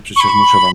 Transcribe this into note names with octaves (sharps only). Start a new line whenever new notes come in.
C#6
B5